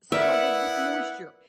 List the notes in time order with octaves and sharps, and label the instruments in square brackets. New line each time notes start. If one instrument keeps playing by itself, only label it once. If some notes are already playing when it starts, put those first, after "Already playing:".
[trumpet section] B3 E4 F#5 [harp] A#4 D5 [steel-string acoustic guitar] B4 [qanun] E5